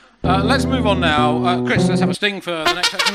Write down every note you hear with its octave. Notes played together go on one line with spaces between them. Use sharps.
E2 C3
B2
C3 F3 F#3